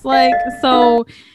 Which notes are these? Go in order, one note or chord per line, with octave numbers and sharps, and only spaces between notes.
F5
D#5
D#4 A#4 F5
D#5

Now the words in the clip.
Like, so